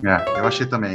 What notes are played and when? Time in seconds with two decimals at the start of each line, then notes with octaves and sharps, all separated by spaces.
0.18 E5
0.27 C#5
0.35 F5
0.43 G4